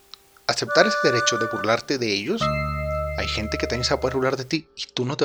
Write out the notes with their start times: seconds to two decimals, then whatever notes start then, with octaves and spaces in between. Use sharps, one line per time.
0.67 D5 D6 F#6
2.40 D2 D#5 E6 C7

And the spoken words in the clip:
aceptar ese derecho de burlarte de ellos, hay gente que también se va a poder burlar de ti y tú no te